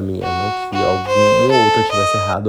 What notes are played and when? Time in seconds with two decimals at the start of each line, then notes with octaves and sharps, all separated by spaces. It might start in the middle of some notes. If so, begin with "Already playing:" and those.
0.22 F#4
0.73 F#4
1.08 C5
1.51 A4
1.91 D#5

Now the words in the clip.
minha. Não que algum ou outro tivesse errado